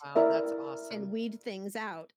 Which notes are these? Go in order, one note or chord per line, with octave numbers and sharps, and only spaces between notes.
E4 A#4 D5 E5